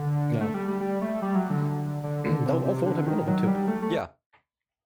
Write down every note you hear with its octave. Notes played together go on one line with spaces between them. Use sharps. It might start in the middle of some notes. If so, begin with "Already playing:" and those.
Already playing: D3
A3
G3
G3
G3
A3
G3
F#3
D3
D3
D3
C3
C3
D3
D#3
F#3
G3
A3
A3